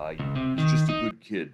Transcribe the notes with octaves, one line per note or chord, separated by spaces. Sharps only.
C#2
C3
D#3
D#4